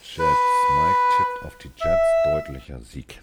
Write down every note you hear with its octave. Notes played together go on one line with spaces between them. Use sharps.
B4
E5